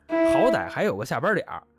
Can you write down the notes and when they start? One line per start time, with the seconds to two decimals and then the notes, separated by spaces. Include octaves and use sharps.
0.11 E4